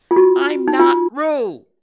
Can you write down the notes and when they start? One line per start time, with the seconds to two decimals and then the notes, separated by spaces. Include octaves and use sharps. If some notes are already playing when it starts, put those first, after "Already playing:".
0.11 F4
0.16 F#4
0.68 D#4
0.79 F4